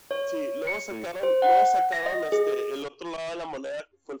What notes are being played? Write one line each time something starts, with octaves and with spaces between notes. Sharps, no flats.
C#5
C#7
C5
F#5
A#6
D#5
G#4